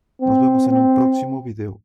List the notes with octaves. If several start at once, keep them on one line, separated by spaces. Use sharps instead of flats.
C4
C4